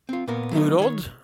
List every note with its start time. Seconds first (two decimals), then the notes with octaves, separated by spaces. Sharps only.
0.09 C4 F4
0.28 A#2 B3 A#4
0.51 F#3 A3 B3 D#4
0.79 D#3 C#5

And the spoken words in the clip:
noe råd?